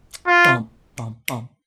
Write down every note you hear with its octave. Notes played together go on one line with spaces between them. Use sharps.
F4